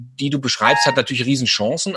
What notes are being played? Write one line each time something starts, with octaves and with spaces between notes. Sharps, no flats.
F5 G#5 A#5 G#6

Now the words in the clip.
die du beschreibst, hat natürlich Riesenchancen.